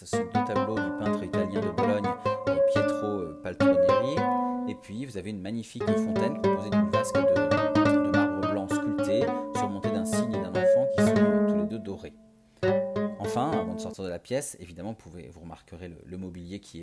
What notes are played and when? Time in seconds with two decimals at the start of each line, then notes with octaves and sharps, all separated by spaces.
0.13 A#3
0.35 B3
0.56 C4
0.77 D4
1.06 G#3
1.34 G#3
1.56 A3
1.62 G#3
1.78 B3
1.83 A#3
2.04 B3
2.26 C4
2.47 C#4
2.76 D4
3.60 C#4
3.89 C4
4.17 B3
5.81 G#3
5.87 A3
6.16 G3
6.44 G3
6.72 G#3
6.93 C4
7.15 C#4
7.36 D4
7.51 D4
7.57 D#4
7.75 D#4
7.85 D4
8.14 D4
8.43 D#4
8.71 D4
8.98 C#4
9.21 A#3
9.27 B3
9.55 B3
9.84 A3
10.13 G#3
10.34 G3
10.55 F#3
10.98 G#3
11.07 A3
11.16 G#3
12.63 F#3
12.68 G3
12.96 G#3
13.24 A3
13.52 A3